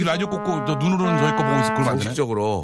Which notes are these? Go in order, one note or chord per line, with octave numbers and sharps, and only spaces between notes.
G#3
A3